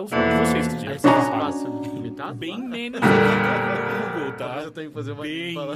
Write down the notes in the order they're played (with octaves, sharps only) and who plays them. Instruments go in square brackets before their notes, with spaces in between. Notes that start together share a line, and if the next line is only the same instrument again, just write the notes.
[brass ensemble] E2 F3 [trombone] B2 [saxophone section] D3 E3 [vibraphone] A#3
[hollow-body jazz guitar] C#4 D4 F#4 D#5 G#5 A#5
[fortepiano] F2 A#2 D3 G3